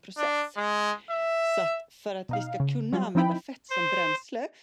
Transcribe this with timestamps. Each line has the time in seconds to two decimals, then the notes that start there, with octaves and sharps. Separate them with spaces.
0.18 D4
0.57 G#3
1.10 E5
2.29 B2 D#4 F5
2.60 C#3
2.92 F#3 G3 F4
3.15 F3 C4 D#4 E4 G5 B5
3.70 C5